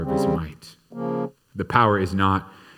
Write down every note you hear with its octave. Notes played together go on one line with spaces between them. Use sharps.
C#3 G3 C4
C#3 F3 A#3